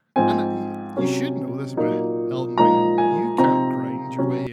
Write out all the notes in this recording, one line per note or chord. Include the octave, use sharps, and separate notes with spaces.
G#2 F3 C4 G#5
C3 F#3 C#4
A#2 F#3 A#3 D#4
A#2 F3 G#3 D#4 A#5
G#5
C3 F3 C4 D#4 A#5
C3 F#3 C#4